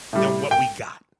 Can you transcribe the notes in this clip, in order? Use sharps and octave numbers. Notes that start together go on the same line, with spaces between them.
A2 G3
G5